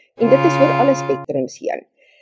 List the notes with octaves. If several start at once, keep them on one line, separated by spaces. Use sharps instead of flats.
C#3 F4